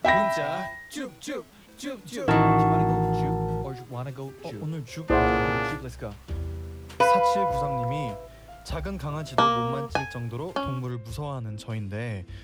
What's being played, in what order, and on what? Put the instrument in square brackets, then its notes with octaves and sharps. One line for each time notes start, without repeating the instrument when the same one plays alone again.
[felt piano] E5 G5 B5 A#6
[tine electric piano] A1 A#4 A5 [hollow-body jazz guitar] D#3 E4 [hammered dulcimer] F#4
[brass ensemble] A#2 C#3 [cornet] D4 [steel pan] E4 C5 D5 [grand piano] G#4 F#5
[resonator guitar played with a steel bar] B4 [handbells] F5 B5
[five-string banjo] A#3
G#5
C#4